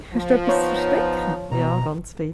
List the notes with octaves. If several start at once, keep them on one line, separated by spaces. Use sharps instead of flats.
F3
B3 D#4 C#5 A#5
B2 A#5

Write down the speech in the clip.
Hast du etwas zu verstecken? Ja, ganz viel.